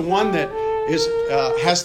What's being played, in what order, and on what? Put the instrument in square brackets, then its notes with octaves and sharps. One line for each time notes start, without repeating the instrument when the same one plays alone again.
[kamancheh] G4
A4
A#4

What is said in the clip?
one that is uh, has